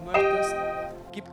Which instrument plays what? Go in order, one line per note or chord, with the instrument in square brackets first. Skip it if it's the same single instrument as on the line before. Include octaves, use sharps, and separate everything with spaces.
[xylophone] G4 C7 E7 [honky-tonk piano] D#5 G5